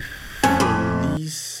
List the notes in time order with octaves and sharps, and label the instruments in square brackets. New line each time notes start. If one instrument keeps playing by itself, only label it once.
[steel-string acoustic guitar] F2 [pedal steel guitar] A3 C#4 G#5
[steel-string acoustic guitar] F2 [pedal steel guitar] G#4 B5 D6
[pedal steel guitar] A3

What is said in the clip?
feliz